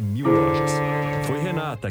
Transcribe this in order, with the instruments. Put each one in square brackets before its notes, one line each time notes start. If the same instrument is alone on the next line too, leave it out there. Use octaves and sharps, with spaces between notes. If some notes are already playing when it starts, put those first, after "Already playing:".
[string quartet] D3 [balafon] E4 G#4 [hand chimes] C5 A#5 D6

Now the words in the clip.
mil lojas. Foi Renata